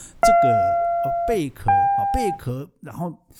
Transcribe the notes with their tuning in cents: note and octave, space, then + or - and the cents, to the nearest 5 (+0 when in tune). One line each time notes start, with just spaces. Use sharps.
F5 -30
G5 +30